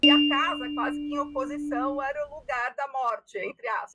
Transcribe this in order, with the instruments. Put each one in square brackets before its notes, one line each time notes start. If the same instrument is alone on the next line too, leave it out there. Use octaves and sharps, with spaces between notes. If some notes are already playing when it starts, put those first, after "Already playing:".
[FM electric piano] D4 [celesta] F7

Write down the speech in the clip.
E a casa, quase que em oposição, era o lugar da morte, entre aspas.